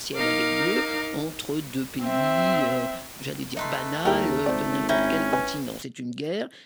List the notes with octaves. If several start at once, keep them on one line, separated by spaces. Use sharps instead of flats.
D#4 A#4 F5 D6
C4 E5
A3 D#4 B4 C6
D#2 E4 G4 G#4 A#4
G#1 C5 D5
C#4 E4 G5 A#5
B4 G#5